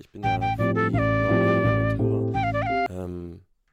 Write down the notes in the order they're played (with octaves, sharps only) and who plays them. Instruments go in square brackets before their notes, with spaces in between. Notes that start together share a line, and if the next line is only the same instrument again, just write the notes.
[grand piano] A1 [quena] G5
[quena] G5
[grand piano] A2 F3 C4 G4 [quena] D5
[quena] A4
[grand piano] A1 [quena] F5
[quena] D5
[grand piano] A2 F3 C4 G4
A1
A2 A3 C4 G4
[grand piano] A1 [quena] G5
[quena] F5
D5
G5
[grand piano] C4 G4 [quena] F5